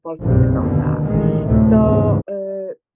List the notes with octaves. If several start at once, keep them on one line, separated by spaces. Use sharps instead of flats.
F#1 B1 G2 C3
D#2 B2 D3
A1 D#3 G#3
D2 A2 C3 A3
E2 G#2 C#3